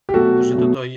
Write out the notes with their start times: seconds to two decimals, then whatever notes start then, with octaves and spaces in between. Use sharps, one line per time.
0.09 G4
0.14 B2 F#3 A3 F#4 A4
0.54 B2 F#3 A3